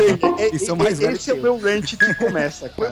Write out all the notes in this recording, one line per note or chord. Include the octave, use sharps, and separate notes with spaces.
F4
G#6